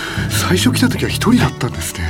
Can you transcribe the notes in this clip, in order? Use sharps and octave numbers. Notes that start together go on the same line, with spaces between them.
B1 G2 D#3
F#2 G#3 C#4
G#2 D#3 E3 G#3
D#1 D#2 A#2 A#3
D1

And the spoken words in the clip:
最初来た時は一人だったんですね。